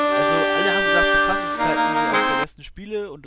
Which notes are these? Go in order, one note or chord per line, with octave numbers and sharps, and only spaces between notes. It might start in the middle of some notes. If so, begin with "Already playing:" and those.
Already playing: D4
G4
D4
A#3 D#4
A#3
A#3
G#3 C4